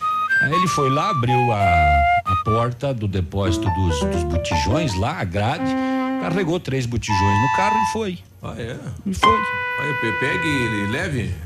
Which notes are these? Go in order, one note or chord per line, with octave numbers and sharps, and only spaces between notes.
D#6
G6
C#6
D6
G#5
F5
D#6
D6
A2
A5
B4
G3
F4
D5
A5
D#4
A#5
C4
A5 B5
B4 C6